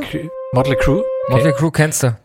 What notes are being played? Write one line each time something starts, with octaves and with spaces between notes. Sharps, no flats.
C5
C#5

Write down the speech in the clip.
Crüe? Mötley Crüe. Okay. Motley Crue kennst du.